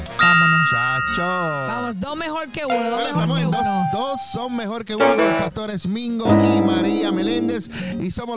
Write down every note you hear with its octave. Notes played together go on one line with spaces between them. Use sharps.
D#6 F6 A#6 E7 F7
A#4 B4 F5
E3
G5
A#2 B3 C#4 A4 D5
A2 E3
G#2 B3 C#4 D4 E4 D#5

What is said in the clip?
Vámonos. Chacho. Vamos, dos mejor que uno, dos bueno, estamos en Dos, dos son mejor que uno con los pastores Mingo y María Meléndez y somos